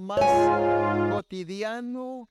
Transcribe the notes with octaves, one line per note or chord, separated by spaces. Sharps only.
G#2 F4 C#5 G#5